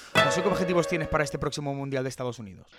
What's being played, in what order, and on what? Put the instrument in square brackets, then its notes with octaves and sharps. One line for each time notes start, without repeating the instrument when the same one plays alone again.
[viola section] D#3 C#5 [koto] B4 E5 A5